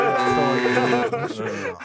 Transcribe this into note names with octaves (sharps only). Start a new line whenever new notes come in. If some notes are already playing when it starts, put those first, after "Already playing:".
Already playing: G4
B2